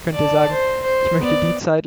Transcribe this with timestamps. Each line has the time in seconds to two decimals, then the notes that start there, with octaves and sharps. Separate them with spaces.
0.13 D5 A5
0.51 C5
0.82 C5
1.21 B3 D5